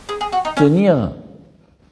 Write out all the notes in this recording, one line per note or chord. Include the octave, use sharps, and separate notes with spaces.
G#4
G#4
F#4
D#4
C#4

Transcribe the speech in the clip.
tenir